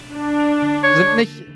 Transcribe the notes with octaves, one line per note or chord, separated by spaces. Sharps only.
D4
C#5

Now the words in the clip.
Wir sind nicht,